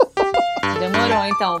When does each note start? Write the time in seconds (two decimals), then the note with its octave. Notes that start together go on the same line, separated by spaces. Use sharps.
0.17 G4
0.34 F5
0.63 G2
0.76 A4
0.94 G2
1.12 A5
1.31 D6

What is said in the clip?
Demorou, então.